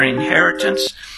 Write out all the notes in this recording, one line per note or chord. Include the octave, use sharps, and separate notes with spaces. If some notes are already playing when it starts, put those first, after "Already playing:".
Already playing: G4 C5
D#4
G4 C5